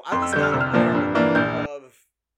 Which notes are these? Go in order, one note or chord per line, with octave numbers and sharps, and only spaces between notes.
F2 C6
E6
D3 G3 G6
F6
C2 E6
F6
A#2 F3 A#3 D4
G2
E3 A#3 D4
A#1 G6